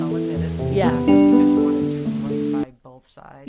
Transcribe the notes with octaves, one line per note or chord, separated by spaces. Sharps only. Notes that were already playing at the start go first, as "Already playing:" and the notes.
Already playing: E3 B3 E4
A4
E2
C3
B3
G3 D4
B3
A4
D3
A3
A4